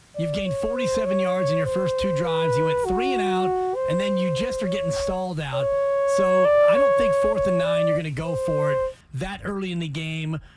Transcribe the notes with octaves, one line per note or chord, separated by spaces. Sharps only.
D5
C#5
C5
C#5
C5
B4
F#4
C5
C#5
C#5
D5
C#5
C#5
D5
C5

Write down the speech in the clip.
You've gained 47 yards in your first two drives. You went three and out, and then you just are getting stalled out. So I don't think fourth and nine you're going to go for it that early in the game